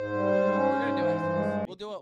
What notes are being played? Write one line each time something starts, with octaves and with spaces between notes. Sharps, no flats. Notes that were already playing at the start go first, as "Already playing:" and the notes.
Already playing: G#2 C5
G3
G#2
C#4
G#2
E3
G2
G#3